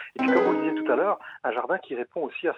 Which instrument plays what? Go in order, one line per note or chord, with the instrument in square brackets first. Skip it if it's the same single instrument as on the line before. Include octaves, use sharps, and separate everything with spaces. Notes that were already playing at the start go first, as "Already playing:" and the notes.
[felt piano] C4
B4
G#4
D#4